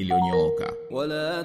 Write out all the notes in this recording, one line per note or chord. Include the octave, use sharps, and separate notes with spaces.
F#5
A#5
A#4